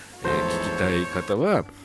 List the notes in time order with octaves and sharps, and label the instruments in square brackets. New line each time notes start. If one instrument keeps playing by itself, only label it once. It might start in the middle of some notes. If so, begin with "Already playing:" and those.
[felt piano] A1 F3 G6 [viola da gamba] E2 G#2 A4 [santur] C5 [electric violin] C#5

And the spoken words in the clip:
えー、聞きたい方は、